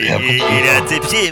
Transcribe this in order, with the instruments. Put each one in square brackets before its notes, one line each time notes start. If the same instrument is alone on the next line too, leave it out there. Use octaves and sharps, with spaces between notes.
[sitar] A#2 A4 E5